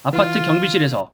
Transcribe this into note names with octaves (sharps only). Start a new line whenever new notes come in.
E3 F4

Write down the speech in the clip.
아파트 경비실에서